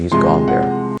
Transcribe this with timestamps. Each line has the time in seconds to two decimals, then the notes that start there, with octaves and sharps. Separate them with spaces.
0.11 C3 F3 G#3 C6
0.48 F#5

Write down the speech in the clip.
He's gone there.